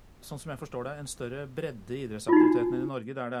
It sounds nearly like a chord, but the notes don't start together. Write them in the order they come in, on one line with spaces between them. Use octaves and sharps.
F4 D#4 F#4 D4